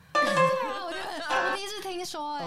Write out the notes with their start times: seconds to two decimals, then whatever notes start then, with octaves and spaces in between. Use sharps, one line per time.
0.15 D5
0.27 C#5
0.37 C5
1.30 C#3 F#3 A3 C4